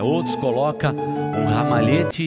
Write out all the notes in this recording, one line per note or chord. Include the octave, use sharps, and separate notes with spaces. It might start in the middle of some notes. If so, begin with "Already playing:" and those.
Already playing: B2 G#5 A5
A4
A5
A3 G#5
A3
A3
D3
D3 G#5
A3 F#5
D3 E5
F#5
D3
D5
G#2 D5
C#5
G#3
B4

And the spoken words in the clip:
Outros colocam um ramalhete